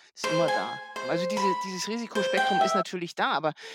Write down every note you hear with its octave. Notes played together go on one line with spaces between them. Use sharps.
C5
G#5
C5
B5
C5
G5
E5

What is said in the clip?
Ist immer da. Also diese, dieses Risikospektrum ist natürlich da, aber